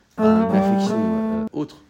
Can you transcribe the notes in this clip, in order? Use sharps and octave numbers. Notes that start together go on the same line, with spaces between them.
A3
G3
A3